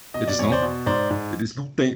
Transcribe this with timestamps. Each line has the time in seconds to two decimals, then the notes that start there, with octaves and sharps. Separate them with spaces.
0.14 B2 D#5
0.28 D5
0.39 E2 C#5
0.52 C5 D5
0.62 B2
0.86 G#2 C5 D5
1.10 G#2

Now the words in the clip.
eles não, eles não têm.